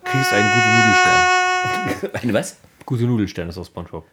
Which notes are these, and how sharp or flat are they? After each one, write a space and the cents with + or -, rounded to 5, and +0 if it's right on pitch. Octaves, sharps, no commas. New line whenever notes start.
F#4 -20